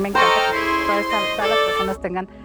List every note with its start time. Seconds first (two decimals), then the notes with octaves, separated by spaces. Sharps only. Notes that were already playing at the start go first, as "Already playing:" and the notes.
0.15 A4 C5 D#5 G5 A#5 C#6 F6
0.52 E4 G#4 C6
1.09 D#5
1.41 A4 D5